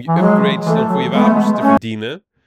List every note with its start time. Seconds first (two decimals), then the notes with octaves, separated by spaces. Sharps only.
0.08 E3
0.19 F#3 G#3
0.66 E3 A3
0.89 F#3
1.13 G#3 B3
1.23 A3
1.32 G#3
1.54 G#3
1.61 A3 C#4